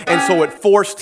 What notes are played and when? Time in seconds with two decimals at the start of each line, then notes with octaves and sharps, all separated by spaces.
0.07 B3
0.10 G4
0.12 C#4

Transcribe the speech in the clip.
and so it forced